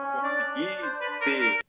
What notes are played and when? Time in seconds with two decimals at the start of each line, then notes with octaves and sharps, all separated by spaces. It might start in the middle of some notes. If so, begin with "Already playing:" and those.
Already playing: C#4
0.24 D4 D5
0.83 C5
1.01 B4
1.21 A#4
1.40 A#4